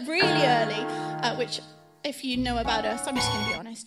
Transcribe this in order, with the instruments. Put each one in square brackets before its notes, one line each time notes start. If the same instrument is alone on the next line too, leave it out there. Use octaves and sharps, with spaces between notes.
[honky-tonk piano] D#3 A3 F4 A#5 G#6
[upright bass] A#1 C#3
[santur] C#4 F#5 E6 [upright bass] D#4
[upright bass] D#1 A1 [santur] B4 F#5 A5 [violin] C#6